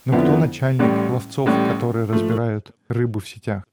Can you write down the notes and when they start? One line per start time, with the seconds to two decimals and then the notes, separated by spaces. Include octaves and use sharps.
0.12 F2 D3 F3 B3 E4
0.79 A1 A2 G3
1.46 A1 A2 G3
2.13 F3 A3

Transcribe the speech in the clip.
Но кто начальник ловцов, которые разбирают рыбу в сетях?